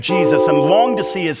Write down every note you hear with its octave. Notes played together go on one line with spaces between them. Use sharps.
D#4 F#4 A4 C5 G5 B5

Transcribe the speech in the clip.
Jesus and long to see his